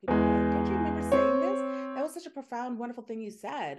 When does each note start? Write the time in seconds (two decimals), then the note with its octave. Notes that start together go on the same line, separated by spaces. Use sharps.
0.08 E2 G#3
1.12 C4 C#5